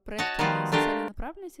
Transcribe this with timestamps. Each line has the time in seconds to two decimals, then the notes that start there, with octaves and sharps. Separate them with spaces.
0.18 F#4 C#5 D#5 A5
0.39 D#3 F3 G3 B3 F4 F#4
0.72 A3 D4 F4 G4 A#4